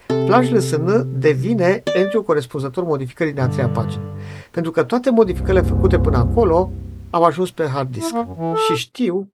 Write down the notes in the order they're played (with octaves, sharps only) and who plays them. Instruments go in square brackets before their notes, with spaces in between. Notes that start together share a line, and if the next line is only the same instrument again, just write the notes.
[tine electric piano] C3 [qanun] A4
[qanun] D5
[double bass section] G2 D3
[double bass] F#1 C2
[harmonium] E4
A#3
F#2
E3
A4